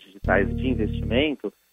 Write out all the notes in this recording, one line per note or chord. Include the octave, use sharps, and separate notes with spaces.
D1 A#3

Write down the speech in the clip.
digitais de investimento